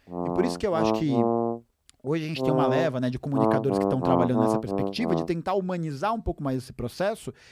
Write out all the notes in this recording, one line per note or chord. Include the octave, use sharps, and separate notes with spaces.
F2
A2
A#2
C3
A2
G2
F2
A2
G2
E2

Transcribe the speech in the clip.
E por isso que eu acho que Hoje a gente tem uma leva né, de comunicadores que estão trabalhando nessa perspectiva de tentar humanizar um pouco mais esse processo